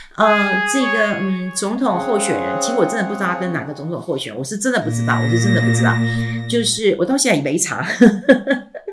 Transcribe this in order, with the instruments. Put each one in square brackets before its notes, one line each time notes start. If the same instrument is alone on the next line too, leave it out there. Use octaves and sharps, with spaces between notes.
[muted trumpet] G#4
C#5
[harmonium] C#3 C4 G#4 C#5 F#5
[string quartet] A#2 A#6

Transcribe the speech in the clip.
呃这个嗯总统候选人，其实我真的不知道他跟哪个总统候选人，我是真的不知道，我是真的不知道，就是我到现在也没查，